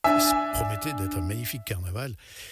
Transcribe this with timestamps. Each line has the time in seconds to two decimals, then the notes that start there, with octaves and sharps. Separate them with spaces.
0.04 D4 E5 G#5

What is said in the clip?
c'est- promettait d'être un magnifique carnaval.